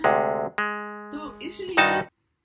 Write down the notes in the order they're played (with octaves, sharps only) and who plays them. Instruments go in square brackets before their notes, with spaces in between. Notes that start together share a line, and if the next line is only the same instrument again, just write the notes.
[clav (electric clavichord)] D2 C3 G#3
G#3
G2 D#3 D#4 F#4 A5